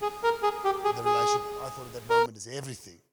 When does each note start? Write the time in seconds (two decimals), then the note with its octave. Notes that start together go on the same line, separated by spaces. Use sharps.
0.02 G#4
0.23 A#4
0.43 G#4
0.65 G4
0.84 G#4
1.05 G#4
2.10 A#4